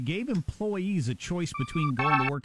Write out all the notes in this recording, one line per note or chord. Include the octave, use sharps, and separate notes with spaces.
D6
G5 A5 C#6 E6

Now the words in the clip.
gave employees a choice between going to work